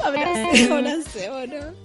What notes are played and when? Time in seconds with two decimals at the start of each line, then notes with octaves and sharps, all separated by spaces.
0.16 D4
0.26 F4
0.35 A3
0.44 F4
0.53 B3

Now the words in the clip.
Abrace, abrace, ¿no?